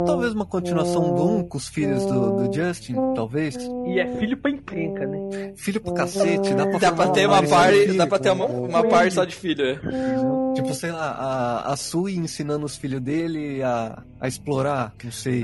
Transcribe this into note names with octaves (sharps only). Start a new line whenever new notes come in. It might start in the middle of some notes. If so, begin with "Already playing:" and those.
Already playing: F3
F3
G3
C4
B3
G3
F3
G3
D3
C3
B2
A3
C4